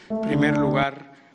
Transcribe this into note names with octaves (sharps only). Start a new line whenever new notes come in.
A3
D3
D4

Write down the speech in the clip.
primer lugar